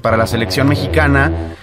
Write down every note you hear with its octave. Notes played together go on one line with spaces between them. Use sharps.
F#2
F#2
F#2
G#2
F#2
E2